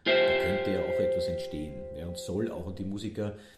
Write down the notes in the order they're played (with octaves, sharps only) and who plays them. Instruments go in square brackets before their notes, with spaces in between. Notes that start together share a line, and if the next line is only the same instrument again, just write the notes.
[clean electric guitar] F4 G4 C5 E5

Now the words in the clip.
da könnte ja auch etwas entstehen. Ja, und soll auch. Und die Musiker